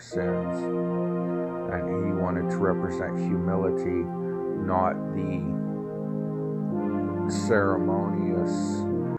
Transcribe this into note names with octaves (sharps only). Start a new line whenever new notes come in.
F3 C4 F4 A#4 D#5
F3 C4 G4
D#3 G#3 C4
G2 F3 G#3 D4 F4
C3 F3 A#3 D#4